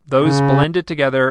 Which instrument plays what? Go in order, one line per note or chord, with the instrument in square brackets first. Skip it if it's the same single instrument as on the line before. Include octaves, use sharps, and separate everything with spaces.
[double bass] C#3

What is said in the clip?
Those blended together.